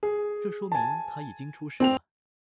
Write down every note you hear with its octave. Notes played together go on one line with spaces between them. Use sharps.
G#4
G#5 A5
C4 G5 F7